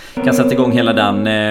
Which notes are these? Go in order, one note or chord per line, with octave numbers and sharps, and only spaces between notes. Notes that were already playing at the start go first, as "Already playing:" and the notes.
B3 C4 A#4 C#5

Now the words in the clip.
kan sätta igång hela den